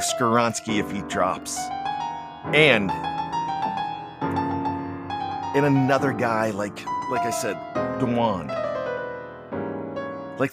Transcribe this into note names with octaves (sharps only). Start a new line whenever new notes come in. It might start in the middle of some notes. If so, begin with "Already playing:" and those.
Already playing: F5
E5
D#2 D3 G3 B3
F5
F#5
G5
G#5
A#5
E1 D#2 C#3 E3 G3
A5
G#5
A5
A#5
G5
A5
G#5
G1 F#2 C#3 F3 A#3 A5
A5
A5
A5
G#5
G5
G#5
A#5
A#5
A#5
F#5
G5
A1 G2 D3 F3 A3
B5
B5
F5
E5
E2 B2 G#3 C4 D#5
E5
D#5
D5
C5
B4
B4
G#2 E3 G3 A#3 C#4
C#5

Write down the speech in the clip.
Skoronski if he drops. And and another guy like like I said, Dawand like